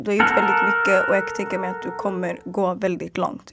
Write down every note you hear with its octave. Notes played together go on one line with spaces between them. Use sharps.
A4 A#4 F#5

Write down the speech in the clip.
Du har gjort väldigt mycket och jag tänker mig att du kommer gå väldigt långt.